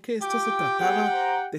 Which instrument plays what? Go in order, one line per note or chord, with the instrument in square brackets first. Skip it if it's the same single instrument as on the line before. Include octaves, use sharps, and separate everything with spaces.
[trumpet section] F4 D6 [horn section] G4 G5
[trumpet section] B3 F#4 G#4 [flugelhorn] F#5
[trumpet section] C5 A#5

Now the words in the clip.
que esto se trataba de